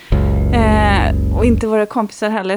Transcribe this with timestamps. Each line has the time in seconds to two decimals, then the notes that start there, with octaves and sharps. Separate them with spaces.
0.12 F#1 C#2